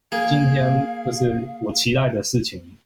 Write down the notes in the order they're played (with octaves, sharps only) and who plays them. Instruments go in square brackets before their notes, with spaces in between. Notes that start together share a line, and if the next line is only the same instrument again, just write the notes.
[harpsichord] A#3 G#4 [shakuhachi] F5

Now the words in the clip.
今天就是我期待的事情